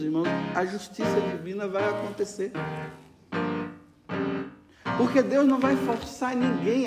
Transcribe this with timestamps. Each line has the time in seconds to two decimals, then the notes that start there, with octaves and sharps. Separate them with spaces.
0.24 C#2 C#3 F3 G#3 D#4
1.00 F2 C3 G3 A#3 D#4
1.78 A#2 G#3 D#4
2.55 F1 D#2 D#3
3.32 G1 G2 F3 A#3
4.09 G1 F2 C#3 G3
4.85 C2 A#2 F3
5.63 G1 F2 C3 G3
6.41 F2 C#3 F3